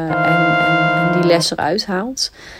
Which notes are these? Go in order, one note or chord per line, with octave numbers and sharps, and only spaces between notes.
D#3 E3 C5 F5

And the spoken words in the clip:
en, en, en die les eruit haalt,